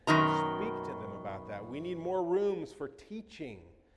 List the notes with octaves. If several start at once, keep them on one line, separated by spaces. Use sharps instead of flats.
F#2 B2 D#3 A#5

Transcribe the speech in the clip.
and speak to them about that. We need more rooms for teaching.